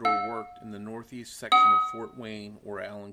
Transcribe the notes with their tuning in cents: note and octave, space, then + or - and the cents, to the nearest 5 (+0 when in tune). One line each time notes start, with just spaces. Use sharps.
F5 +40 E6 +0
F#5 +15 D#6 +30